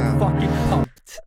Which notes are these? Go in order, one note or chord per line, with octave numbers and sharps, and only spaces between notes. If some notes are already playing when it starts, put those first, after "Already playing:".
Already playing: D#2 C#3
D#3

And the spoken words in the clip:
so fucking pumped.